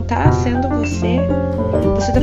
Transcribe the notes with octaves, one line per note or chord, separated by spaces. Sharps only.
B2
G5
D4
E7
F3
C#5
C#4
A2
D#2
G3
G5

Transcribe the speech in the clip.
tá sendo você, você tá